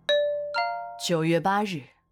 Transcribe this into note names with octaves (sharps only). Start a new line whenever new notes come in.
D5
F5 A#5 F6